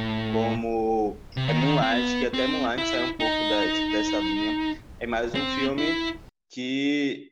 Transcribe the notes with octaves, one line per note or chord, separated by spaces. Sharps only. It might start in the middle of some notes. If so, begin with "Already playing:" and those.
Already playing: A2
C3
D#3
C4
B3
C4
E4
D#4
C4
E4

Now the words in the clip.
como é Moonlight, que até Moonlight sai um pouco da, tipo, dessa linha. É mais um filme que